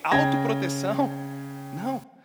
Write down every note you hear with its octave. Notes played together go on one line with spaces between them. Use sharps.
C#3 G5 G#6 A#6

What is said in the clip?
autoproteção, não,